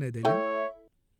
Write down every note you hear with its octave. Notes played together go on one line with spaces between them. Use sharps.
A3 E4 A4 C#5 E5 G5